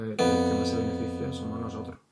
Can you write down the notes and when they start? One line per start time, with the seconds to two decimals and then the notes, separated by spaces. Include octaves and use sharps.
0.19 F2 B3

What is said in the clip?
El, el que más se beneficia somos nosotros,